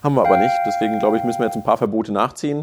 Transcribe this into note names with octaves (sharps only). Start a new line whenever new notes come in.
F5 G5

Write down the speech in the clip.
Haben wir aber nicht. Deswegen glaube ich, müssen wir jetzt ein paar Verbote nachziehen.